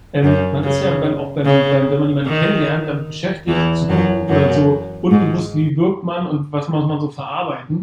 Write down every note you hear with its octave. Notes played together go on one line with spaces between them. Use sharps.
F#2
C#3
C#3
D#3
E2 E3
F#2 F#3
F#2 F#3
G#2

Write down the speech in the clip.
Ähm, man ist ja beim, auch beim, beim, wenn man jemanden kennenlernt, damit beschäftigt, zu gucken oder so unbewusst, wie wirkt man und was muss man so verarbeiten.